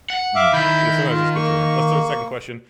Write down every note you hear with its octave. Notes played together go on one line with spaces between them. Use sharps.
F#5
E5 F5 D6
D#3 E4 B5 G6
F4
A#3 C#6